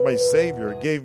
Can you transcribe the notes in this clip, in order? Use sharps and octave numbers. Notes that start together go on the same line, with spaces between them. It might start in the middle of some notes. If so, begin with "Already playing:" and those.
Already playing: E1 B4
E2 B2
G#4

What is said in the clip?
my savior. It gave